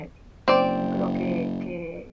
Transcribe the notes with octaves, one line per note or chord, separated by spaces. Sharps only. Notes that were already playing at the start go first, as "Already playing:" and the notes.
F#1 C4 D5